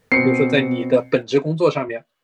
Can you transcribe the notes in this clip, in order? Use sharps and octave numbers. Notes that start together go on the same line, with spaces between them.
B2 C4 C7 C#7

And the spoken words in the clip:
比如说在你的本职工作上面，